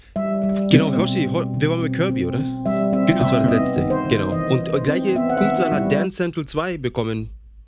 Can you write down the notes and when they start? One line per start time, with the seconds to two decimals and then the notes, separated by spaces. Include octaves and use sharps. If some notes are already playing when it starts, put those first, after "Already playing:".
0.16 G3 E5
0.43 G3
0.71 C4
0.99 B2
1.26 B2
1.54 B2
1.82 C4
2.10 C4
2.38 C4
2.66 G3 E5
2.93 C4 E5
3.21 C3 E5
3.48 B3 D#5
3.77 D#3
3.90 C5
4.05 D#3
4.32 E3 D#5
4.61 E3
4.75 C5
4.88 C4
5.15 B3 E5
5.30 F#5
5.37 E5
5.43 D#3
5.58 F#4
5.72 G3
5.78 E4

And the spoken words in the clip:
genau, Hoshi, Ho- wir waren bei Kirby, oder? Genau. das war das Kirby. letzte. Genau. Und äh, gleiche Punktzahl hat Dance Central 2 bekommen.